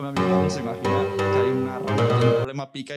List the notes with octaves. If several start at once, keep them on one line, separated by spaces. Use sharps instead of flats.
F#2
G2
G2
G#2
A#2
B2
A#2